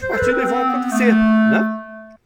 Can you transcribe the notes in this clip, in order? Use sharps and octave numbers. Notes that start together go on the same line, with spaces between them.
C5
A4
B4
C4
C4
B3
A3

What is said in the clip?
partidas vão acontecer, né?